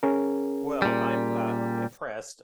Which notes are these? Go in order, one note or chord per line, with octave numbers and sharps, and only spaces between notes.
C#4 G#4 A#4
A#2 G3